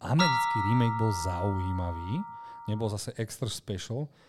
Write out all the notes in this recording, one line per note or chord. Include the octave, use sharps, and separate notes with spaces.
A#5 D6 E6 F6 B6